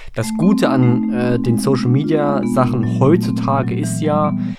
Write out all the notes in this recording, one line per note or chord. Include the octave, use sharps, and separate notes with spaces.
A3
C4
D#4
A3
A3
C4
G#3
B3
D4
F4
G#3
B3
A#2
F#3
A3
C4
A#2
F#3
E3
G3
B3